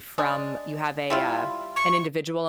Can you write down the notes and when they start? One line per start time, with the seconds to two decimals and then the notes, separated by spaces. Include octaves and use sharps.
0.18 G#3 D4
1.10 G3 E4 F4
1.76 C#6